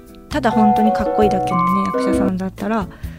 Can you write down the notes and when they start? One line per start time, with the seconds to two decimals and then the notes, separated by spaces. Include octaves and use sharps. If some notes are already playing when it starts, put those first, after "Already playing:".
0.50 B4 F#5 A5
0.86 C#5
1.06 D#4 B4 F#5
1.49 C6 D6 C#7
1.94 C4 B4 D#5
2.07 E4